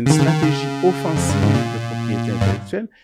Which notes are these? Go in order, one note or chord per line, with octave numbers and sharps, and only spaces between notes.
C#3
D#3
C#3
D#3
C#3
F2
G2
G#2
A#2
G2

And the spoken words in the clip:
une stratégie offensive de propriété intellectuelle,